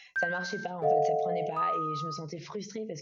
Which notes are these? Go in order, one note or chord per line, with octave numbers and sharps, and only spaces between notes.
G6
A4 D#5 F5 F#5
D#6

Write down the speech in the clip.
Ça ne marchait pas en fait ça prenait pas et je me sentais frustrée parce